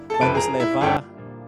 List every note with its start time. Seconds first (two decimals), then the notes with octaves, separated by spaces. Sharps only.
0.10 A4 A5
0.21 F1 B4 D7
0.35 G#4 A#5
0.60 E4
0.81 G1 C#4 A4 G5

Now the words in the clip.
vai nos levar